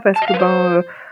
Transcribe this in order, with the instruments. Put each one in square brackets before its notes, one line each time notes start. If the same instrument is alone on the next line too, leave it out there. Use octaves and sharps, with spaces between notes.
[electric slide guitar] A5
D#5
F5
B4
C5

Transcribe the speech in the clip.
parce que ben euh,